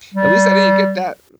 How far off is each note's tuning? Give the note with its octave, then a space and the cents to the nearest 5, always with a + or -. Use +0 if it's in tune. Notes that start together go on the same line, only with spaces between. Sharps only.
G3 -20